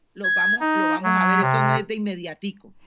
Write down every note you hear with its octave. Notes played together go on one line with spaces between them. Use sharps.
G#6
D#4
F#3
C3